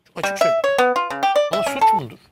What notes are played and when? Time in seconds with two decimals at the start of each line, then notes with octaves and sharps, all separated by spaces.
0.23 G3
0.41 E5
0.64 C#5
0.78 B3
0.96 F4
1.10 C#3
1.23 G4
1.36 D5
1.53 E5
1.66 C#4
1.81 A4